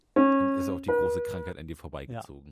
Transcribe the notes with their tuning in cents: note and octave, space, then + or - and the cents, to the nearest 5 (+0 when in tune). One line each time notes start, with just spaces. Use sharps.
C#4 -25
B4 -45